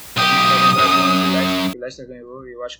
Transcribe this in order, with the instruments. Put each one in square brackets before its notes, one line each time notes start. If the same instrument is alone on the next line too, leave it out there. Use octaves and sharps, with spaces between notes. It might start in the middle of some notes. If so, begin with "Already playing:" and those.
[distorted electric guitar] B1 G4 [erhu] D#6
[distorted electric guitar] F#2